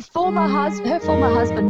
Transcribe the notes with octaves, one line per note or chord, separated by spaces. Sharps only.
G3 G#4
F2 G#2 D#4 A#4